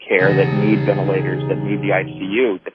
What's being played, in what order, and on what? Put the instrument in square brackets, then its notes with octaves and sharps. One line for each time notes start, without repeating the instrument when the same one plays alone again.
[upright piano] E1 A#6 [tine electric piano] C#3 G4 F#5 [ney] D#4 [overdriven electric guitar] G#4 A5